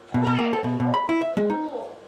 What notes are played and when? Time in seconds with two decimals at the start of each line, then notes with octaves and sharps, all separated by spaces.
0.14 B2
0.27 B2
0.39 A#3
0.53 A4
0.64 B2
0.80 B2
0.94 B5
1.09 E4
1.22 E5
1.37 G#3
1.50 D#4